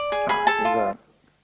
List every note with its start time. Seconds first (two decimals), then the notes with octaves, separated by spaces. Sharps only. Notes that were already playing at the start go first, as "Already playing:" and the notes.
Already playing: D5
0.12 G#4
0.29 G#4 B5
0.47 A4 A5
0.65 F4